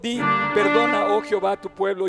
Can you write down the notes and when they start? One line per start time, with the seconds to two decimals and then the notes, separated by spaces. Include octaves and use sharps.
0.17 D3 G3 A#3 D4
0.56 D4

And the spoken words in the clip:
di, perdona, oh Jehová, tu pueblo,